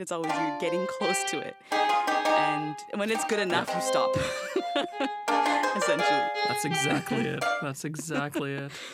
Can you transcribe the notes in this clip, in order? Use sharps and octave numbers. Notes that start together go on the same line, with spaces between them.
G4
D4 F4 D5
C5
G4
D#4 G4 G#4
F4 G#4
D#4 G4 G#4
D#4 G4
D#4 G4
G#3
G3
G#3 C4
C5
D5
F5
G#4
A#3 D4 G#4
D4 F4
G#4 C5
A#4 D5
G#4 D5 F5
G#4
G4
G4
D5 F5